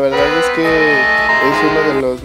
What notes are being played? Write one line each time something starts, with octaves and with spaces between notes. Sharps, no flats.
B3 C4 B4
A3 D#5 G#5
E5 A#5 C6
D#3 F3 G#3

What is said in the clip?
verdad es que es uno de los